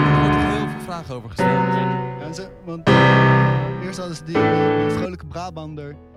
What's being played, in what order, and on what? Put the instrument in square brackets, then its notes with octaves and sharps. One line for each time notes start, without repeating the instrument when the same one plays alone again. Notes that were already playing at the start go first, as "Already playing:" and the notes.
Already playing: [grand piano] E1 D2 D3
C3 F#3 B3
C2 C3 E3 G3 C4
A2 E3 A3 D4 A4